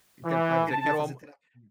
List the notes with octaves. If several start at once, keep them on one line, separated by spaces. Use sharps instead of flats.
E3
A5